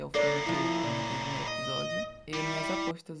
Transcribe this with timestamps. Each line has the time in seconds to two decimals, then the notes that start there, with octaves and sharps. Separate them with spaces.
0.14 A2 A#3 D4 A4 C#5
0.46 F3 E4
0.83 A#2
1.48 D#5
2.33 G3 E4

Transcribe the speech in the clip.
é o filme que eu comentei no primeiro episódio. E minhas apostas